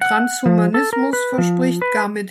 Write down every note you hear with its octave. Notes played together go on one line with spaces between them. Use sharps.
F#5
F3
A4
A#4
B4
F3
B4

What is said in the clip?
Transhumanismus verspricht gar mit